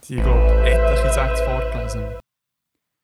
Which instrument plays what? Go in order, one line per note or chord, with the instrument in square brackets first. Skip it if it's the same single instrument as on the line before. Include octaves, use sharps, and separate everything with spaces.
[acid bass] A1 [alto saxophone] B4 [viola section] C5 E5